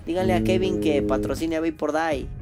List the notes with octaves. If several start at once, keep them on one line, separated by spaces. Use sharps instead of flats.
A2
G#2